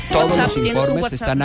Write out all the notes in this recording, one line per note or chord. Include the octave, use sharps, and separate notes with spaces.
F#4
F#2 D#3 G#3 G#4
G#4
A4
A#4
C#5